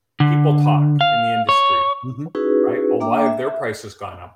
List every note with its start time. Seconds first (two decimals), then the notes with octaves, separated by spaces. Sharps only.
0.20 D3
1.01 F5
1.49 C#5
2.35 C#4 D#4 E4 F#4 G#4 B4
3.00 A#3 D4 E5 G5 A#5 D6
3.26 E5